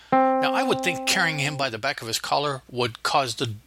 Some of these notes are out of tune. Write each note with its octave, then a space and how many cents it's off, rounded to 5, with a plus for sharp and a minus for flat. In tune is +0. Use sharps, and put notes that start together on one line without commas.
C4 +5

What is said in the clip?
Now, I would think carrying him by the back of his collar would cause the